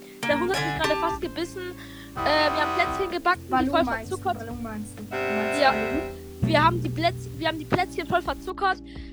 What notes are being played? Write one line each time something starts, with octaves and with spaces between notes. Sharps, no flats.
A#3
D3 C#5 E5 G#5
G4 A5
G3 C4 E4 F#5 D#6
C3 G3 E5 F#5
B1 B2 F#3 A3